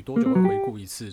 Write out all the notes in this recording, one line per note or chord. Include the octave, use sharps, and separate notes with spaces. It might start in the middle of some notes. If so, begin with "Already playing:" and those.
A#3
C4
F#3
G4